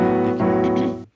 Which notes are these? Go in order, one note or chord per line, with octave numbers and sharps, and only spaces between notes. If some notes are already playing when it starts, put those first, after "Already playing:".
Already playing: A2 F#3 B3 F#4
A2 F#3 B3 F#4